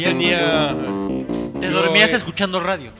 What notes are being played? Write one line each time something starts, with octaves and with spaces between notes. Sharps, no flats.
C3
C#2
D3
D2
D#2
G2
C2
A#1
C#2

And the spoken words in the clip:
yo tenía... Te yo, dormías eh, escuchando radio.